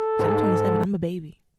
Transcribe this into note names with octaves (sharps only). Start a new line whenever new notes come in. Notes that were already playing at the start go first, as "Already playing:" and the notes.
Already playing: A4
G#2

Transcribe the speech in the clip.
See, I'm 27. I'm a baby.